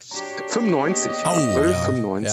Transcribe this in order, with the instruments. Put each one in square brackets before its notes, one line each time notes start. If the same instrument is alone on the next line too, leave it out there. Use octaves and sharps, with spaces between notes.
[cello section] D4 G4 C#5 [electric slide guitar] F#4 A#5
[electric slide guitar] A#3 B3 G#4 [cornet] D#5
[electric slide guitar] B2